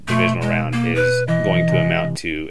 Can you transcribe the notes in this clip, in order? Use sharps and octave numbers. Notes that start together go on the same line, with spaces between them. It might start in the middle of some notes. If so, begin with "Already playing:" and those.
B2 A3 C5 C7
G#3
A#3 D7
B4
E3 D#5
C3 G#3